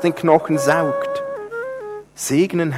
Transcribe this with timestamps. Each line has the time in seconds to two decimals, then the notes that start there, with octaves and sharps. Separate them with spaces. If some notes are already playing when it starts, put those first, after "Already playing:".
Already playing: C#5
0.53 C#5
1.37 G#4
1.50 A#4
1.63 C5
1.81 G#4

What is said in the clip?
den Knochen saugt. Segnen